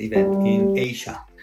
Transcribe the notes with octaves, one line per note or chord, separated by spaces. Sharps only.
G3